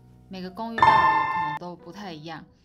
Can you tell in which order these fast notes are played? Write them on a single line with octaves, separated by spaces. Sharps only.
A6 C6 A5